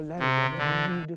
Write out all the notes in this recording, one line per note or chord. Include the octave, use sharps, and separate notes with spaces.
C3
D3